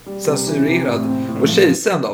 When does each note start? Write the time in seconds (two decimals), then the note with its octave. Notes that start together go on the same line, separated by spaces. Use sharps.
0.06 G3
0.28 C3
0.47 E3
0.68 C3
0.88 A2
1.07 C4
1.28 A2
1.49 F3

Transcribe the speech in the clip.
censurerad. Och kejsaren då?